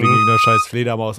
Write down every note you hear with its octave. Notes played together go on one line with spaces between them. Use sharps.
D#6